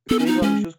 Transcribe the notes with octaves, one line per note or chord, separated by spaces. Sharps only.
B3 A4
C#4
D#4
G#3 C#4